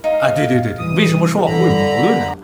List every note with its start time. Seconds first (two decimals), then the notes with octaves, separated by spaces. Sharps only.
0.04 D#4 F5
0.79 E3 G3 D#6
1.46 D3 A#5 B5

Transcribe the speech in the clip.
啊，对对对对，为什么说法会有矛盾呢？